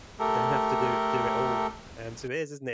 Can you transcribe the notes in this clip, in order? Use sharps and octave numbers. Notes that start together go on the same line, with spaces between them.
A3 G4 A4 A#4